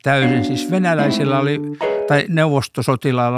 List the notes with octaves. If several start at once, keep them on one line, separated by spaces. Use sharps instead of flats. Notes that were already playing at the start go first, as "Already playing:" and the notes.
B3 D4 F#4 C#5 F5
G#3 A3 C4 D#4 E4
D3
G#4 B4 C#5 D#5 E5 A#5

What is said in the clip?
täysin. Siis venäläisillä oli, tai neuvostosotilailla